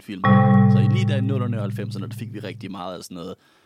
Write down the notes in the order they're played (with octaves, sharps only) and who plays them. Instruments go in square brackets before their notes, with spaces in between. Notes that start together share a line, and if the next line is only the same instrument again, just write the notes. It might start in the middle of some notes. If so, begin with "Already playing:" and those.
[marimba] A2 C3 G3